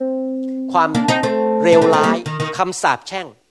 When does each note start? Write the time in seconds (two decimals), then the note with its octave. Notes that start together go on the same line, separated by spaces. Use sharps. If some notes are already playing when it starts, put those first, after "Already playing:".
Already playing: C4
0.95 A#3 D4
1.08 C4 D#4
1.23 A3 C4
1.72 D4
1.82 A3 C4
1.93 A3 C4
2.03 G3 A#3
2.26 D#3
2.40 D#3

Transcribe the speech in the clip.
ความเลวร้ายคำสาปแช่ง